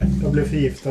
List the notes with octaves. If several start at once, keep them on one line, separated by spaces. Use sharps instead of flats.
C2 C#3 F3 G3